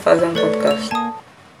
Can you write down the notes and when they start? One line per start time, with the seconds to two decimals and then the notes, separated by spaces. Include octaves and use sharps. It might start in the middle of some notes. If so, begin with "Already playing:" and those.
0.19 E4
0.35 A3 A4 B4 C#5 D5
0.67 E6 F7
0.91 A#3 G#5 A5 D#6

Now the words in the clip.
fazer um podcast.